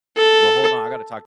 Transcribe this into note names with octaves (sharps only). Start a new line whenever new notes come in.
A4